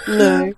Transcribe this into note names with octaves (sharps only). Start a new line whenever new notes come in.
C#4